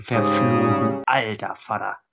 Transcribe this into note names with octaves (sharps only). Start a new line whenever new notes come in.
G#2 C#3 G4 C5 D#6
F#3 G3 C#4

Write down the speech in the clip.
verfluchen. Alter Vater.